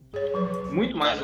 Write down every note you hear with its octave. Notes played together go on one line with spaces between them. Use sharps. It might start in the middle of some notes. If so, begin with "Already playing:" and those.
G#4 C#5
F3 F#3 B4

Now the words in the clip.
Muito mais é.